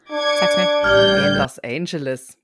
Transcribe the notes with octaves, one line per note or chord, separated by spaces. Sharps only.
D4 D6 G#6 C#7
A1 G3 D5 F6 G6 G#6 G7